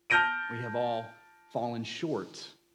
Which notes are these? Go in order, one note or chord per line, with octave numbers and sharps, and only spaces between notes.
A5 F6 G6 A#6 D7 D#7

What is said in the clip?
We have all fallen short